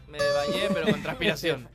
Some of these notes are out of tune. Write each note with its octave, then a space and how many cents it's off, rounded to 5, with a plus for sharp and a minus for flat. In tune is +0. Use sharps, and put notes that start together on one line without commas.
D5 -40